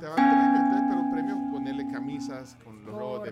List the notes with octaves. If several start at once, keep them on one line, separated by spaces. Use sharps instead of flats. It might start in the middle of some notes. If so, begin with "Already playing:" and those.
B3 C#4 G5 G#5 G#6